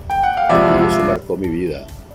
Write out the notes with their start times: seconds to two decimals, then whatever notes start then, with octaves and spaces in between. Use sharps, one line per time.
0.10 G5
0.23 F#5
0.37 F5
0.49 F2 C3 F3 G#3 D5 E5